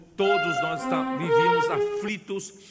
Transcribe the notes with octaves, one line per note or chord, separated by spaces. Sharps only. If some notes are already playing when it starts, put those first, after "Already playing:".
F5
C4
A#4
G#4